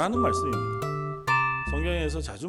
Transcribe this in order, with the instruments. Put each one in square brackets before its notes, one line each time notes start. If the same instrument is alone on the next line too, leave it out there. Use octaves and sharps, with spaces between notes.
[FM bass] F2 [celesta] G4 D6
[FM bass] A2 [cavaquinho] F5
[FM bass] D3 [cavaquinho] E5
[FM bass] C3 [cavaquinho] A#5 C6 D6 [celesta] A6 E7
[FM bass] C#2